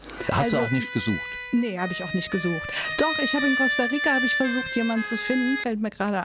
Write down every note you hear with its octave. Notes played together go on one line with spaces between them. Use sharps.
B4
D#5
D5
D#5
D5
D5
C5
G#4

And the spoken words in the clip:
Hast also, du auch nicht gesucht? Nee, habe ich auch nicht gesucht. Doch, ich habe in Costa Rica habe ich versucht, jemanden zu finden, fällt mir gerade